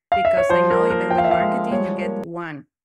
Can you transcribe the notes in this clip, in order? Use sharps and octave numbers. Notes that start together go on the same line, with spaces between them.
F5
E5
C#5
F3 C5
A#4
A#3
A#4
F3 G5
F5
E5
F5
G#3
G3 C#5
A#3